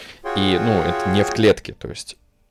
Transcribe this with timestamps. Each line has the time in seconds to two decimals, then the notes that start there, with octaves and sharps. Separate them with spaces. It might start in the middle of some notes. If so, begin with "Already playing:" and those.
0.25 F4 F#4 G#4 C#5 G5 C6